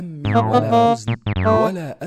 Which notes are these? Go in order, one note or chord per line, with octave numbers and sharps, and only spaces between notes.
G#2
A2 A#3
B3
A#3
A#2
G#2
F#2
G2 A3